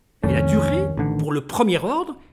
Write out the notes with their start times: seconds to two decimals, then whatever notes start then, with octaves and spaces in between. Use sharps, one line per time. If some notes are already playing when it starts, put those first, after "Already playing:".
0.23 C2 F2 D#3 A3 C#4
0.97 A1 D3